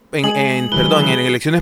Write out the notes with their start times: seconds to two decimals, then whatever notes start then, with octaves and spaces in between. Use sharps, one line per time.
0.24 G#3 G#4 F#7
0.72 D#3 F#3 E4 B4 G7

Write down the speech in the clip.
en, perdón, en elecciones